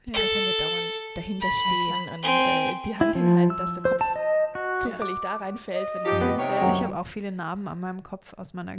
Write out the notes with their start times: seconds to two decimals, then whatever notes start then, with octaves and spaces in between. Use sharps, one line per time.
0.13 A4
1.41 B5
2.23 C4 G#5
3.01 E4
3.15 F3
3.50 E6
3.85 C5
4.01 A5
4.16 D#5
4.55 F#4
5.02 D6
5.72 D#5
6.05 F3 D#4 G4
6.21 B3
6.38 C3 D#4 C#5 G5
6.61 F#2 F#3